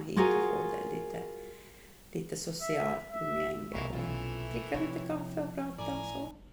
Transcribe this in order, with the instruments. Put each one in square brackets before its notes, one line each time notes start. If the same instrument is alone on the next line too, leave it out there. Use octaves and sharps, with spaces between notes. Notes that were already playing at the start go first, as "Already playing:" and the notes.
[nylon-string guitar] F4 F#4 G#4 A#4 C#5 G#5
[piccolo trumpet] E5
E5
[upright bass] B1 C3 [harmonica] E3 A#3 C#6
[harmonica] E3 A3 [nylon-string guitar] C#4 F4
[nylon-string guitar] C3 E4 C#5 [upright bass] F3
[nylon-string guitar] A2 D5 [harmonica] G#5 A#5